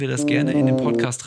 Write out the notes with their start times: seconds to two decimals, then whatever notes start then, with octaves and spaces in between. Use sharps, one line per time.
0.18 D3
0.45 C3
0.53 D3
0.62 C3
0.84 A#2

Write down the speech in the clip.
wir das gerne in den Podcast